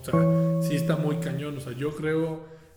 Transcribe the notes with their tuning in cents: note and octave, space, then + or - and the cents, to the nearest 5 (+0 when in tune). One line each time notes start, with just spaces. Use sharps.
E3 +0 C#5 +0 C#6 -15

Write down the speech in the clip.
O sea, sí está muy cañón. O sea, yo creo,